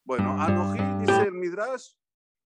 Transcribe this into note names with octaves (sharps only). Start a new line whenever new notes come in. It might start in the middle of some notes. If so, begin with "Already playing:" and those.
G2
G2
G2
A2 G4